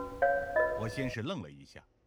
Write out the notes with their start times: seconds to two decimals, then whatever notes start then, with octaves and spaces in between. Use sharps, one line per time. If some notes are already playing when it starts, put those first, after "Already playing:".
Already playing: C#4 F#4 B4
0.22 C#5 F5
0.56 F4 D#5
0.60 B4